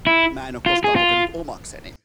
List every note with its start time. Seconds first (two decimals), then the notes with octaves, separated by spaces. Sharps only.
0.07 E4
0.66 F4
0.84 G#4
0.96 F4